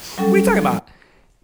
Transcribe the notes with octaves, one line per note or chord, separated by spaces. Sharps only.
F#3 G3 C#4 A4 G5
F3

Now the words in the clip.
What are you talking about?